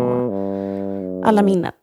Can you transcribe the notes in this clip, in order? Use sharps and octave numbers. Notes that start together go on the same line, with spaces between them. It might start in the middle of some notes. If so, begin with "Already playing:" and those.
Already playing: B2
G2
F#2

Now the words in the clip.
och alla minnen.